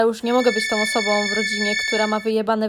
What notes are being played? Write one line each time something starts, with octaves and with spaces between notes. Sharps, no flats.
A6 C#7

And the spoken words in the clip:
już nie mogę być tą osobą w rodzinie, która ma wyjebane